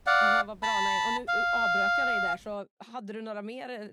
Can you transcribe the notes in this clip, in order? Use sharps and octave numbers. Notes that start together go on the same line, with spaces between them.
D5 F5 F#5
A5 B5
F5